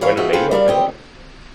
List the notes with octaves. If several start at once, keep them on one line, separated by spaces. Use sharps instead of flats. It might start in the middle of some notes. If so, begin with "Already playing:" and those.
E3 A#4 C#5 F5
D#4 F4 F#4 G#4 D#5 E5
G#4 A4 B4 C5 F5 G5
G3 A#4 D5 F5
C4 G4 D#5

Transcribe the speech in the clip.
Bueno, le iba peor.